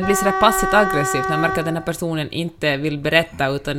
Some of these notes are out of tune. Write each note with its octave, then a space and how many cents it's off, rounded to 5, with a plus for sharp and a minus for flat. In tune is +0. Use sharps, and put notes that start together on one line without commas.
G4 -45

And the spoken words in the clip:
blir sådär passivt aggressivt, när man märker att den här personen inte vill berätta utan